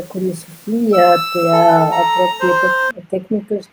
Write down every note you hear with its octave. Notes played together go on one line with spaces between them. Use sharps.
E6
A4
A#5
C5